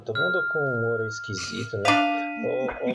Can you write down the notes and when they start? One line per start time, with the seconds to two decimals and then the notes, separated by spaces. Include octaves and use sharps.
0.15 F6
1.85 D4 F5 B6 D#7